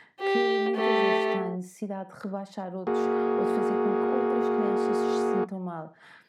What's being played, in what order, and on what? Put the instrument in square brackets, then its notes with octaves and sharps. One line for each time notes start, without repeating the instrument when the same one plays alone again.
[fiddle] G4
A3 G4
[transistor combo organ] A#3 F#4 G#4